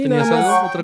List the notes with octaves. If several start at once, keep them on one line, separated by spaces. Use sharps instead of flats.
A#4 G#5
F#5
F#3 G5 C#6
G5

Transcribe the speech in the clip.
nada ¿Tenías más. algo? ¿Otra